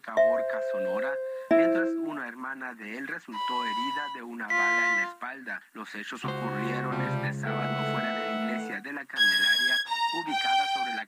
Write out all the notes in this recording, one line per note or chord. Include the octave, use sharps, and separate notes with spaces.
C5 E5
E4 E5
B5
F4 B6
C#2 F#4 C5
C3 F3 G3
D#3 E3 A3 E5 F#5
G#6
A#5
G5